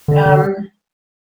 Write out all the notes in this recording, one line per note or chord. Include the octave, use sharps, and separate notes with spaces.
D3
D3